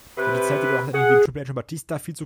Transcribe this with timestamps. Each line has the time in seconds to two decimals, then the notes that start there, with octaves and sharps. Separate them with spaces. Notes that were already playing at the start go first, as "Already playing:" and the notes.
0.18 C3 B4
0.94 G#4 F#5